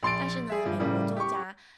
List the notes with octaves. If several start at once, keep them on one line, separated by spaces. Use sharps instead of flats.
A#1 C6 A6 D7
G#4 E5
G2 F3
A2 C#3 G3 A#3
G4 C#6